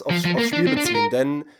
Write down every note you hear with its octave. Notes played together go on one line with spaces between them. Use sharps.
F3
F3
A#3
D4
C4
D4
F4
A#4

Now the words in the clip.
aufs, aufs Spiel beziehen, denn